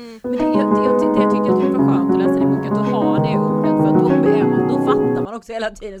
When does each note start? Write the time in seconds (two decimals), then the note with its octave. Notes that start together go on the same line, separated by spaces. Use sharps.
0.24 B3
0.40 D#4
0.54 G#3
0.71 G#3
0.86 B3
1.01 D#4
1.17 G#3
1.32 G#3
1.48 F#3
1.63 C#4
1.79 C#3
1.93 C#3
2.09 F#3
2.25 C#4
2.41 C#3
2.56 C#3
2.71 G#3
2.87 B3
3.01 D#4
3.18 D#3
3.33 G#3
3.48 B3
3.64 D#4
3.79 D#3
3.95 F#3
4.10 C#4
4.26 G#4
4.41 B2
4.57 F#3
4.72 C#4
4.87 G#4
5.03 B2